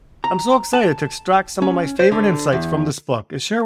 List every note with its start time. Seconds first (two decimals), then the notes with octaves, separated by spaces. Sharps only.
0.24 A#5
0.73 A5
1.62 C#4
1.99 C5
2.12 D3
2.53 E2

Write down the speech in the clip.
I'm so excited to extract some of my favorite insights from this book and share